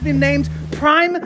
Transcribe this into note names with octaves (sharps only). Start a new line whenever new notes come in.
D#2